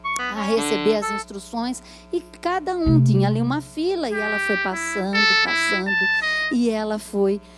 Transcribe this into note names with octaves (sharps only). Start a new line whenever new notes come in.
C#6
B3
C#4
D3
A4
C3 A3
G4
E4
A4
E4
A5
D#5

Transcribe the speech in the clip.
receber as instruções e cada um tinha ali uma fila e ela foi passando, passando e ela foi